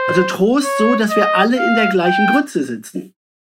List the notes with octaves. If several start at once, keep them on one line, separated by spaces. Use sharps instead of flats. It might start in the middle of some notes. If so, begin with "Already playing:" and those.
Already playing: C5
C#5
D#5
F5
G5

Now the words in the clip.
Also Trost so, dass wir alle in der gleichen Grütze sitzen.